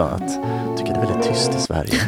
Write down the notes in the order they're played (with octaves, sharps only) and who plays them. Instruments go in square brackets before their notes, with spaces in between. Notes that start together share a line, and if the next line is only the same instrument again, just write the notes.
[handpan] C#4 [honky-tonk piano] F#4
[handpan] A#2 [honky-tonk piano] A4
[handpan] A3
F#4
[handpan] A#3 [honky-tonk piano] C5
[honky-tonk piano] A#4
[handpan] C3 [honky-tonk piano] A4
[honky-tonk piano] A#4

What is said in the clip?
Att, jag tycker det är väldigt tyst i Sverige.